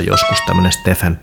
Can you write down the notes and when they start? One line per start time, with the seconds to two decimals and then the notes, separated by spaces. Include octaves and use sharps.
0.13 E5
0.23 C#6
0.33 A#5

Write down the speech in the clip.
joskus tämmöinen Stephen